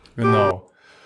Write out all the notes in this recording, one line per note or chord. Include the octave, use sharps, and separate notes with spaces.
B2 G4